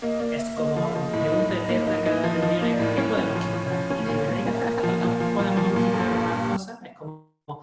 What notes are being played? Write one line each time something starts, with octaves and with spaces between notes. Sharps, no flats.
A#3 D#5
A#3 D5
A#3 E5
A#3 D#5
F3 D#5
E5
F3 D#5
A2
D#4
A2
A#3
D#4
D#4
F3 D#5
F3
D#5
A#3
D5
A2
C#4 C#5
C#4
F3
F3
F3
C#4
A#2
A#2
A#2 A#4
A#2
F3
A#2
F3
A#2
F3
A#2
G2 A4
G2
G2 G4